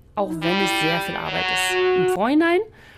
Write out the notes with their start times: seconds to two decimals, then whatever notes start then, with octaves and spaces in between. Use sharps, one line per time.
0.18 D#4
0.30 E4
0.42 G3 F4
0.57 E4
0.70 E4
1.25 F#3
1.68 F#4